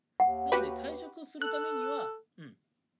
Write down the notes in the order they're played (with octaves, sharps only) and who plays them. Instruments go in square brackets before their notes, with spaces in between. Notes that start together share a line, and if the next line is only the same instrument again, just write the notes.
[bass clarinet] D#2 [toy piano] F#5
[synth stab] F#4 G4 B4
[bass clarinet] A4 [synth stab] F#6